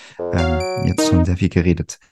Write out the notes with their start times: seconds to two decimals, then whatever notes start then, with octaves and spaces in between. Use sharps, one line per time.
0.19 F2
0.38 F#3 F5
0.60 D7
0.98 D#3 D#4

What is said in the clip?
ähm, jetzt schon sehr viel geredet.